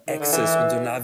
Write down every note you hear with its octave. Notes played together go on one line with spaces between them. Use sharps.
D#3
D3
E3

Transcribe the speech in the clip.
Access und so nah